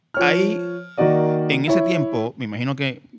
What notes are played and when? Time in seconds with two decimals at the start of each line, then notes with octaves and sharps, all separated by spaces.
0.14 F3 C#5 F6
0.98 D#3 A#3 F#4 D5 D#5
1.68 E4 C#5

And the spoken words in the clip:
Hay, en ese tiempo, me imagino que,